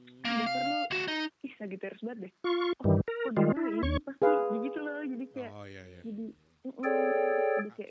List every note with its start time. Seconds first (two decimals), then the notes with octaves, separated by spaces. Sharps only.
0.25 A#3
0.46 F5
0.91 D2 F#4
1.08 D#4
2.44 F4 C#6
2.84 G2 D#3 E3 G3
3.08 A#4
3.37 D#3 G3 G#3 F4
3.57 E4
3.83 D#2 C#5 C#6
4.22 G#4 B4 F5
6.84 G#4 A4 C#5 D5 G5